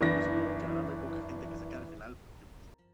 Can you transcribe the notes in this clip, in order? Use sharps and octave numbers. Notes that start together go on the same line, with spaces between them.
F#1 E3 B3 D4 A#6